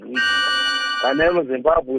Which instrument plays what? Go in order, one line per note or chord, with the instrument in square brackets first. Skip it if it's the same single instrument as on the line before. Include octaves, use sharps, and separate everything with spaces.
[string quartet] D6 F#6 [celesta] G6 A#6 F7